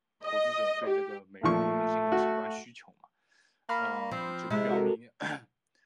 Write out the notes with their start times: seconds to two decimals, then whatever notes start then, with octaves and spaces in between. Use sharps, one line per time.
0.24 D#5
0.87 G4
1.43 A#2 F3 A3 C#6
2.12 F#4
3.69 A#3 B5 F6
4.11 F3 C4
4.50 C3 G#3 C4 E4
4.71 F#4 A4 A#4